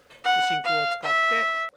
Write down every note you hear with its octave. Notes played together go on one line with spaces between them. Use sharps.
F#5
F5
E5